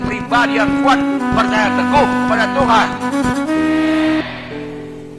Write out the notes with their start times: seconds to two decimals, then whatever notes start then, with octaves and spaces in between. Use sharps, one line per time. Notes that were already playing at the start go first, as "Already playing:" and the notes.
Already playing: B3
0.28 C#4
1.19 B3
3.00 B3
3.12 C#4
3.23 B3
3.35 C#4
3.46 D#4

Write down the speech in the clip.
pribadi yang kuat, percaya teguh kepada Tuhan.